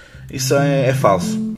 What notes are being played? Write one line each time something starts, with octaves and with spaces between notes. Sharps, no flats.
C2
C3
D#3
C3
F3
A3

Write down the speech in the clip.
isso é, é falso.